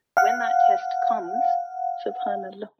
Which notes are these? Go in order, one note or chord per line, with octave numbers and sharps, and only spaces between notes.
F5 F#5